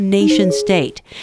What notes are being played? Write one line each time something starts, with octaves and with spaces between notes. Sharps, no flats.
D#4
C5
C#5
G#4